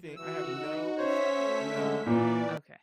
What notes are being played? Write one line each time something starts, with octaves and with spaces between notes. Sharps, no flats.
E3 F#4 E6
D#4
C#4 C5 C#5 E5 B6
A3
D3 G#3
A#2 E3 A#3 D5